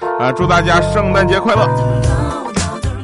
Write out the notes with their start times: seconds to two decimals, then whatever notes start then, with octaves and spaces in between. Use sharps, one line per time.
0.01 A3 F4 A#4
0.41 G1 D3 F#3
0.72 F3 F4 D#5
1.10 F3 A#5
1.56 A#2 C#3 D#4 B4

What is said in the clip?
啊！祝大家圣诞节快乐！